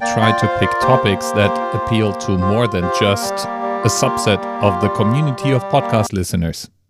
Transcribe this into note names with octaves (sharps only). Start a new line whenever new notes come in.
A#3 D5 G5
F4 D5 G5
F4 C5 F5
F4 A#4 D5
A#3 G4 C5
A#3
A#3
A#3
F4
A#3
A#3
F4
F4 G4
F4
F4 G4 C5
A#3 A#4
G3 G4
A#3
G3
F4
A#3
G3
A#3
F4
G3
F4
G3
G3
G3
A#3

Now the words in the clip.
try to pick topics that appeal to more than just a subset of the community of podcast listeners.